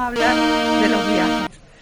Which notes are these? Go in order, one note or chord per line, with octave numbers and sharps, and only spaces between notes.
A#3 D#4